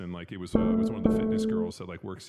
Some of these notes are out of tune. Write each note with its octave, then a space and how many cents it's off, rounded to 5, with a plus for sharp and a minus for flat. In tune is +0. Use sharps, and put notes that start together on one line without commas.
A3 +15
A3 -5